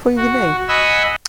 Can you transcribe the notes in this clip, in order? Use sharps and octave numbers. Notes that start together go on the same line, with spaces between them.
F#4
D#5 F#5 G#5 B5 E6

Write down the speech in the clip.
voor je diner.